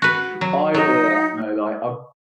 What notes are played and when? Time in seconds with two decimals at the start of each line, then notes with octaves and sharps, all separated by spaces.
0.02 F#4 B4
0.41 F#3
0.75 F#3 D#4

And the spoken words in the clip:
I Yeah. no, like I've